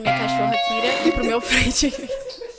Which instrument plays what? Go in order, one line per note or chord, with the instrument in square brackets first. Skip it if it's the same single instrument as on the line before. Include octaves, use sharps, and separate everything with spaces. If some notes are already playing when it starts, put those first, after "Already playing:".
[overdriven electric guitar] C3 [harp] F5
[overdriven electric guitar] C#5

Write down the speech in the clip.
minha cachorra, Kira. E pro meu Fred.